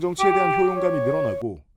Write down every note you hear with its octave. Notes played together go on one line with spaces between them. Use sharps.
G4
C#5